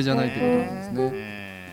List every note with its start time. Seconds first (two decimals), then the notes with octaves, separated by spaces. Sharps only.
0.11 A#3
0.40 B3
0.98 G4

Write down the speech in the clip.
一定じゃないってことなんですね。